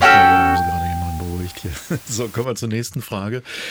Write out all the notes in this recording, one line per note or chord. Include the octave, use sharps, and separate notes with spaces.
C#4 F#4 A4 G5